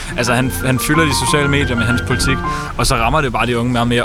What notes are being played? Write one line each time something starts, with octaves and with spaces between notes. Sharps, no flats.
F3
A#3 G6
F2
A#3 F6
A#3 D6
F2 C6
F3 A#5
A#5
F3 C6
F2 F6
G1 G6
F2 F6
F6
G1 G6
F2 G6
F6
F3 D6
D3 C6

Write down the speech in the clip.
Altså han, han fylder de sociale medier med hans politik, og så rammer det bare de unge meget mere.